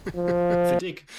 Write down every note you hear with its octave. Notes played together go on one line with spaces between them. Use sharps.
F3